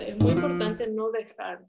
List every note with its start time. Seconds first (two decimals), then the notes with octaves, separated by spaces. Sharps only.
0.20 G#2
0.28 E3
0.37 F3